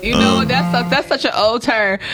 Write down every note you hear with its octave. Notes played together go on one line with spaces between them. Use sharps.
A2
F3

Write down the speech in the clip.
You know Um, that's a, that's such an old term.